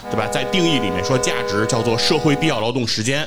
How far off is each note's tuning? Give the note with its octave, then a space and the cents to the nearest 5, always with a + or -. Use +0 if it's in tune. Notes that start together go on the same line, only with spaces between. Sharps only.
G#3 -30 B3 -20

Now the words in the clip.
对吧？在定义里面说，价值叫做社会必要劳动时间。